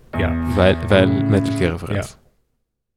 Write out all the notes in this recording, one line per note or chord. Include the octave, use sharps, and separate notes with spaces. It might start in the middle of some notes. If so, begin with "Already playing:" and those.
E2
A2 C#3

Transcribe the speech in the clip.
ja. Weil, weil Metal Gear Referenz.